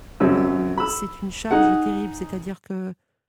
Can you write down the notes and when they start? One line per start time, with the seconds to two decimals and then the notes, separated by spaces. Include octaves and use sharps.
0.20 G#1 F#2 C#3 C#4 E6
0.78 B5 E6
1.51 D#4 G#4 F#5